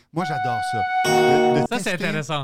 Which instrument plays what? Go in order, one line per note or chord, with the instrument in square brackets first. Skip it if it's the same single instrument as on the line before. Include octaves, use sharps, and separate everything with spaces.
[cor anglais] F#5
[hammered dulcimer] D#3 A#3 [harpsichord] F#4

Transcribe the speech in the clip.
Moi, j'adore ça. De, de Ça, c'est intéressant.